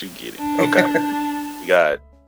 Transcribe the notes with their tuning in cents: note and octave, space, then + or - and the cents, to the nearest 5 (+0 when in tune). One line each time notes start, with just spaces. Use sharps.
D4 +0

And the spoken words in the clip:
You get it. Okay. we got.